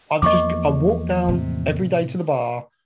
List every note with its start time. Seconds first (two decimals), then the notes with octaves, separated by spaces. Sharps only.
0.22 E2 F3 A#3 D#5 C#6 D6
1.26 A2 C3